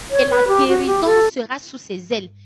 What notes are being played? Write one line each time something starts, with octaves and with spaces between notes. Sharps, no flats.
C#5
B4
G4
F#4
G4
A4